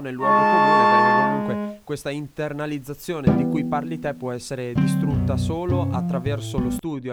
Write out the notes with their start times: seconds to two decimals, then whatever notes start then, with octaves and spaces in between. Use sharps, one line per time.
0.21 G#3 D#4 F4 A5 C#6
3.27 E3 G3 A3 B3
4.75 D3 F#3 C4
5.10 C2 F#2 B2
5.69 G2 C3 C#4
5.93 F3
6.26 A2
6.58 A1 G3 B3